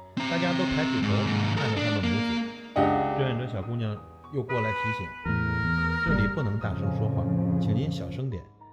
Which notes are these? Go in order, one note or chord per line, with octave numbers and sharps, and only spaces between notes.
C4 A#5
G#2
D#2 G#2
A4 A#4
D4
A#3
C#2 D4 G4 D#5 F#5
B4
E2 A2 A#4
E2
F#1 G2 G3
F2 A2 C#3 F3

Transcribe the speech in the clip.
大家都抬起头看着他们母子。志愿者小姑娘又过来提醒：“这里不能大声说话，请您小声点，